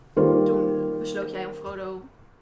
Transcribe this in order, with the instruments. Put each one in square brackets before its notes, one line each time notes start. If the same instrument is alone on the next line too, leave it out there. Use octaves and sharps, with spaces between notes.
[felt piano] D#3 G3 A#3 F4 C5